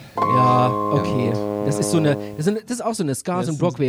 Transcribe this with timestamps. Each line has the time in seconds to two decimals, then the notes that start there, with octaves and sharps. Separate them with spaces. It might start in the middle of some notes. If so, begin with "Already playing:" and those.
0.17 G#2 C6 C#6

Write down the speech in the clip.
ja, okay. gut. das, ist so eine, das ist, eine, das auch so eine Scars Das und Broadway